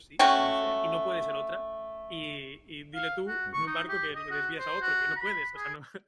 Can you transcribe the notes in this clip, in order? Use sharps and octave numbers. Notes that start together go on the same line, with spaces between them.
A3 C#4 F#4 G5
F5
F#4
C#6
D#4
G4
D#5
F#4
C5
F#4
B5
G#4